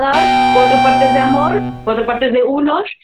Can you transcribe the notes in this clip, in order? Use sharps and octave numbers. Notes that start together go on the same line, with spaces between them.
B2 G5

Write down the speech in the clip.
dar cuatro partes de amor, cuatro partes de unos